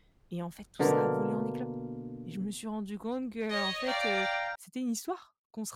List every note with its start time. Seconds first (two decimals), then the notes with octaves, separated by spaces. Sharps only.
0.79 B2 D3 A#3
3.50 C#5 D#5
3.87 D5 F5 G5 A#5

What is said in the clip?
Et en fait tout ça a volé en éclats. Et je me suis rendu compte que en fait euh, c'était une histoire qu'on se